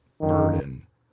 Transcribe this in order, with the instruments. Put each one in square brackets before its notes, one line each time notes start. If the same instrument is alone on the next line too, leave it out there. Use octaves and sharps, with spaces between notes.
[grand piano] F#1 F#2 D3 F3 [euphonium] D#3